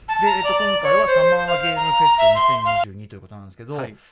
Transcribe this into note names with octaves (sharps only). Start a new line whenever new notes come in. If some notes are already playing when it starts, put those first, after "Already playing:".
A5
A#5
D5
C#5
C5
F5
A#5
E5
C6
F5